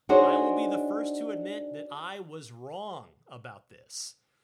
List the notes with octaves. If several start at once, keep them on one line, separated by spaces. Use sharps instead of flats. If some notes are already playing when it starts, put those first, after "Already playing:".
D4 D#4 F#4 G#4 C5 C#5